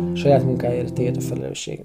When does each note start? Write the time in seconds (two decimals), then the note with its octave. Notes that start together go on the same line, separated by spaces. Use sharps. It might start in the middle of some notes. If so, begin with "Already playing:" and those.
Already playing: F2
0.29 C3 E3
0.63 F2
0.97 C3 E3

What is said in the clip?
saját munkáért tiéd a felelősség.